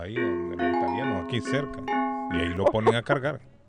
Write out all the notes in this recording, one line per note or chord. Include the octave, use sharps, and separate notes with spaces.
C4 F4 G#4
C4 F4 G#4 F5
G#5
A#5
C4 G#4
C4 G#4
C4 G#4 G#5
C4 G#4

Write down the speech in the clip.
ahí donde los italianos, aquí cerca. Y ahí lo ponen a cargar.